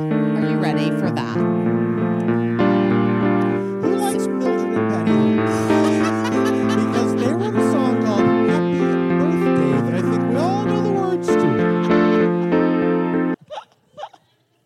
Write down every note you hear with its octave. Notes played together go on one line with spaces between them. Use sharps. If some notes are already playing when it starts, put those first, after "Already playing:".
Already playing: D#3
A3 D4
D#3
A3 D4
A#2
F3 A3
A#2
F3 A3
A#2
G3 D4 F4
A#2
G3 D4 F4
G3
C4 F4 A4
G3
C4 F4 A4
A2
A3 D#4 G4
A2
A3 D#4 G4
A2
A3 C4 G4
A2
A3 C4 G4
A#2
A3 C4 F4 A4
A#2
A3 C4 F4 A4
F3
C4 G4
F3
C4 G4
A#2
F3 C4
A#2
F3 C4
F3
A3 D4 F4 A4
F3
A3 D4 F4 A4
F3
C4 D#4 A4
F3
C4 D#4 A4